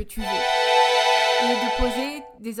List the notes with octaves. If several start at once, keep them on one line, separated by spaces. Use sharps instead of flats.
A4 B4 E5 F#5 G5 A5